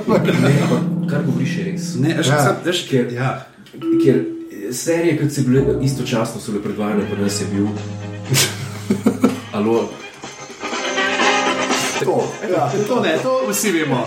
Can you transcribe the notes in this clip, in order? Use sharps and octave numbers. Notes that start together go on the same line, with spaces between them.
D#3 F3 G#3 A3
E4
B1 B2 D3
G#2 F#3 A3 G#4
G3 C4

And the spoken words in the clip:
Ne, kar govoriš je res. Ne, veš, Ja. veš, Ker- ja. Ker serije, kot so bile istočasno so bile predvajane, pri nas je bil. Alo, to, ja, To ne, to vsi vemo.